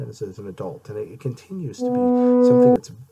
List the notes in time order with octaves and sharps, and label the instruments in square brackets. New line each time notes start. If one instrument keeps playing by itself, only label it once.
[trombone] B3